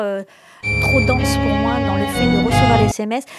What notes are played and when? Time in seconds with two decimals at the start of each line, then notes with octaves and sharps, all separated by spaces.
0.64 D2 G#2 D7
1.20 C#4
1.75 G2
2.14 F1 B3 F#5
2.49 G#1 B2 G#4 F5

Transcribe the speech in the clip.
Euh, trop dense pour moi dans le fait de recevoir les SMS.